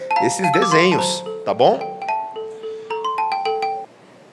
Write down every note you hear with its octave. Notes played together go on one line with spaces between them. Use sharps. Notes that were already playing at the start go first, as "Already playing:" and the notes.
Already playing: C5
A5
F5 A#5
F5 A5
E6
D6
F5 C6
A5
C5 A#5
A4
G5
A4 G5
G5
E5 A5
A4
A4
A4 A#5
C6
G5 A5
G5
A4 G5
G5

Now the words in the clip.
esses desenhos, tá bom?